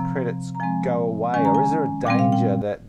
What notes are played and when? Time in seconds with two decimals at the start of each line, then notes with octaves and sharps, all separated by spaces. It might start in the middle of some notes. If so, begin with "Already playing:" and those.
Already playing: C3 F3 C4 A#5
0.55 A#5
0.60 F3 G#3 C4 G#5
1.34 D#3 G#3 C#4 G#5
1.45 A#5
1.55 G#5
2.05 A#2 G3 C4 G5
2.19 F5
2.32 G5